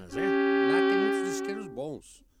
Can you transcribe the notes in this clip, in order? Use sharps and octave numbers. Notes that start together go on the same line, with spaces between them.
C#4 G4